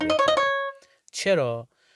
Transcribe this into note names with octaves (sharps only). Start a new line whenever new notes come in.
D#4
D#5
C#5
D#5
C#5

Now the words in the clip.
بهتره. چرا؟